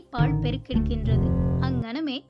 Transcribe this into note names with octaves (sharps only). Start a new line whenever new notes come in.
A1 D3 D#3
D#1 D2 A3
F1 C3